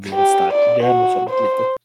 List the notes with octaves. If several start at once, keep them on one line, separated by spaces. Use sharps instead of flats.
G4
D5
F#4
C5